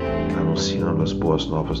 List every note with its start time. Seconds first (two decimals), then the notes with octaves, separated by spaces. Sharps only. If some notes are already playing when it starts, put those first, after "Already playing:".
Already playing: A2 E3 A3 C4
0.15 G2